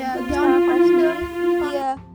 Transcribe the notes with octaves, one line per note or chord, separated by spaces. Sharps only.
F4
F4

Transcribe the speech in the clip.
iya jangan dipendam. Iya